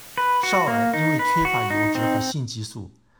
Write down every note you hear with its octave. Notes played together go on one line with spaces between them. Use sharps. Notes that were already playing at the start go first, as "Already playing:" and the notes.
B4
F#4
A#3
D#4
B4
F#4
D#4
C4